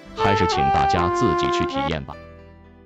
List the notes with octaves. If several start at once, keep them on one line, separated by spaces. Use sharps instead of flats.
A4
A4
F#4
G4
F4
C#4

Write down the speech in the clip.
还是请大家自己去体验吧。